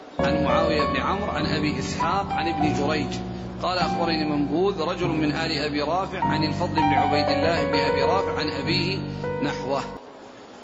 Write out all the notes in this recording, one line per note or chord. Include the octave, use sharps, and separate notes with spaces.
E1 D2 D3 F#3 A#3 C#5
D5
C#6
F#1 E2 D3 G3
B5
G5
B1 A#2 F#3 F#5
A#1 A#2 F#3 A#3 G5
D2 C#3 G3 B3
G1 G2 E3 A#5
A#5
G5
F#5
D5
C#5
F#1 E2 C#3 B4
C#5
A#4
B4
A#4
G1 G2 D3
B4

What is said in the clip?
عن معاوية بن عمرو عن أبي إسحاق عن ابن جريج. قال أخبرني منبوذ رجل من آل أبي رافع عن الفضل بن عبيد الله بن أبي رافع عن أبيه نحوه.